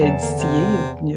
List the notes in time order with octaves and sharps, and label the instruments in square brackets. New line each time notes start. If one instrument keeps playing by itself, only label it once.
[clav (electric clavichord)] E2 A5 [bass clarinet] F#3
[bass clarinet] D3 [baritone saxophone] A#3
[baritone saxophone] C3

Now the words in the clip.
elle est distillée, il n'y